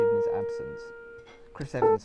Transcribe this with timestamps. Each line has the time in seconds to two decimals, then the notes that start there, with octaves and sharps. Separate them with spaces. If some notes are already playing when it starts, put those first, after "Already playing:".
Already playing: A#4
1.82 A4